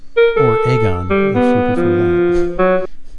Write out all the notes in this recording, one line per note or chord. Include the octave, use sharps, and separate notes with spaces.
A#4
A4
G3
B3
F3
F#3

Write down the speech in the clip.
or Aegon, if you prefer that.